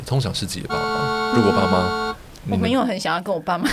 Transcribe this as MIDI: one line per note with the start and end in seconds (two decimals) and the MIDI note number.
0.70 2.10 57
0.70 2.10 78
0.70 2.10 85
0.70 2.10 89